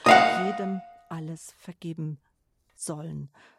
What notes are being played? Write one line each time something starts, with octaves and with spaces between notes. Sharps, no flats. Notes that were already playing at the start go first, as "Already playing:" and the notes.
D#5 F5 F#5